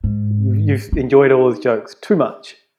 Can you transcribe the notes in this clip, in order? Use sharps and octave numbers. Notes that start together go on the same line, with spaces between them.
G#2
D#4